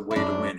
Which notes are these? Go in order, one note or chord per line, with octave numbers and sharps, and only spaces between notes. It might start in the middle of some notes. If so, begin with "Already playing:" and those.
E4
F#2 D4